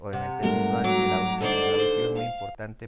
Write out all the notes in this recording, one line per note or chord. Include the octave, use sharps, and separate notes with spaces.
C3 F#5
G#2 G3 A3 A#4
F#3 A#5 D6
D3 D#4 C5 D5
C5
F5